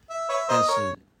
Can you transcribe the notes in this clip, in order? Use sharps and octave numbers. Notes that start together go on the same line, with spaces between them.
E5
B4 C#5 E5
A#4 C5 D#5
A#4 C#5